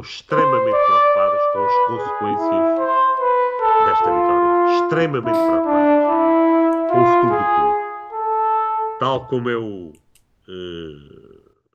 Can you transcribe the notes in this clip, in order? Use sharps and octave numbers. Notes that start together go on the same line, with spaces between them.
C5
D5
D5
B4
G#4
E4
C5
B4
A4
F4
E4
D4
E4
F4
G#4
A4